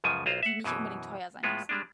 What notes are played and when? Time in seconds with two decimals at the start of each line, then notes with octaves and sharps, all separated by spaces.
0.04 C#2 F#2 C#3 F3 G#5
0.26 B1 F4 C5 A#5
0.43 E5 F#5
0.64 F#2 B2 E3
1.43 A2 G#3 B3 F4
1.69 G3 G#3 D4